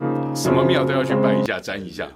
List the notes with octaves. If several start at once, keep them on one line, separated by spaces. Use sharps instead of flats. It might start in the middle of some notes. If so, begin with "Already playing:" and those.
Already playing: C#3 F3 A#3 D#4
F#2 C#3 F3 C4
C#3 G#3 C4